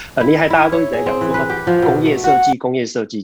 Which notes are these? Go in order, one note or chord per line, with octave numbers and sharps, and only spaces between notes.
E4
E4
C#5
G#4
C4
E3
B4
G4
F3
B2
A3
F#4